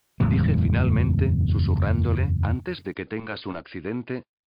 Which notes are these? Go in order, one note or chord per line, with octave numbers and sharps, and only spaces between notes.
F#1 E2 A2 G#3